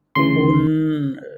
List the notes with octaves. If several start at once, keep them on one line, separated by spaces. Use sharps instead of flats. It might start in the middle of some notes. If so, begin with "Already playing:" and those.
D2 C#3 E3 C6